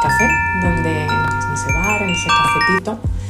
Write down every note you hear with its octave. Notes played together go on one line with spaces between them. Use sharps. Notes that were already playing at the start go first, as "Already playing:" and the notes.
Already playing: A#5 F6
A6
D7
E7
A#5 F6
D7
D7
E7
F7
A#5 D6 G6 E7
D7
A#6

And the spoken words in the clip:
café, donde, en ese bar, en ese cafetito